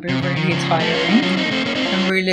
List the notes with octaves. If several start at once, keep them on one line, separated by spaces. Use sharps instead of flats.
C3
C#3
D#3
C#3 F3
F3 A3
C#4 F4
D#4 F#4
C#4 F4
C4 D#4
A#3
A3 C4
A#3 C#4
C4 D#4
C#4 F4